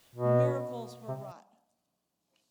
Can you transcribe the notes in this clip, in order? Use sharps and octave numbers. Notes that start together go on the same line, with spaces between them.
B2
C3